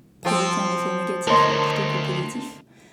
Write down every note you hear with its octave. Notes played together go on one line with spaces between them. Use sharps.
F3 C4
D2 A#4 C#5 D#5 A5 C6